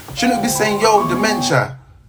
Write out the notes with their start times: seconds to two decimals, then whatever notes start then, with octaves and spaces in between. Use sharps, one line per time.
0.17 F5
0.25 F#5
0.34 D2 D3 F3 G5
0.55 B5
0.65 C6
0.81 D6
0.98 E2 B2 F#3 A3 C#4 C#6
1.14 G#5
1.29 G5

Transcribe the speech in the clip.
Shouldn't it be saying, yo, dementia,